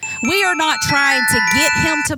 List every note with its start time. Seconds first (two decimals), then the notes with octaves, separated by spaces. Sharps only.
0.03 A5 E7
0.25 E6 D7
0.46 A5
0.68 F#6
0.89 A5 B6
1.11 F#6 A6
1.33 B5 B6
1.47 D7
1.55 F#6
1.62 E7
1.76 A5 E7